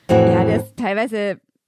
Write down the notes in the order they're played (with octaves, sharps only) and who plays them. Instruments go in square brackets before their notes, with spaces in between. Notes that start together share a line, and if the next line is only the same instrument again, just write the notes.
[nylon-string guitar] F2 A2 E3 F#4